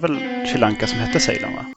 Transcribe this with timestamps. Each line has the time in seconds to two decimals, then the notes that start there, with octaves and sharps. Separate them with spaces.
0.14 C4
0.24 B3
0.52 G3
0.82 B3
1.10 C4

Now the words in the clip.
väl Sri Lanka som hette Ceylon va?